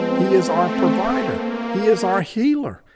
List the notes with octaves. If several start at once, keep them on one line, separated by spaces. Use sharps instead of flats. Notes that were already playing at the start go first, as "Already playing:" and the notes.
Already playing: F3 G#3 B3 C4
A3
A#3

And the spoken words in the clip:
He is our provider. He is our healer.